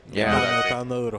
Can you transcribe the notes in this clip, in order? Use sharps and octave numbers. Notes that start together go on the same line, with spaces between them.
E2 B2 G#3 D#5 F#5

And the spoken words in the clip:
Yeah. Está, sí. está dando duro.